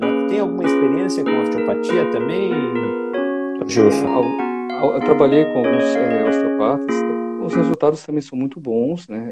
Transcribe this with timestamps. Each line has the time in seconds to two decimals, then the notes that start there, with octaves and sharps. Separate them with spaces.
0.02 A#3 C#4 G#4 B4
0.64 C#4 F4 G#4 B4
1.26 A#3 D#4 G#4 B4
1.58 A#4
1.89 A#3 F4 G#4 B4
2.20 A#4
2.51 B3 F4 G#4 B4
2.76 A#4
2.83 B4
3.13 C#4 F#4 C#5
3.76 C#4 F4 G#4 F5
3.92 G#5
4.07 A#5
4.23 G#5
4.39 B3 F#4 F#5
4.70 F5
5.01 B3 D#4 G#4 F5
5.32 D#5
5.64 A#3 C#4 G#4 C#5
5.73 D#5
5.79 C#5
5.95 F5
6.11 D#5
6.25 C#4 G#4 C#5
6.88 A#3 F4 G#4
7.50 A#3 C#4 G#4